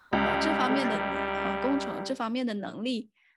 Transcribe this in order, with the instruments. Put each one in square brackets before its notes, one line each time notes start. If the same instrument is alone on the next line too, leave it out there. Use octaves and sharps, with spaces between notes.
[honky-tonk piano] C#2 [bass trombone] G3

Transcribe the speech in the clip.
呃，这方面的能呃工程这方面的能力，